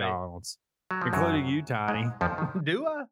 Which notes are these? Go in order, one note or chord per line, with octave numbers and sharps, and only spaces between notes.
F#3
F3
F#2 F#3
G#2 G#3
F2 F3
D#3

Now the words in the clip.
McDonald's, including you, Tiny. Do I?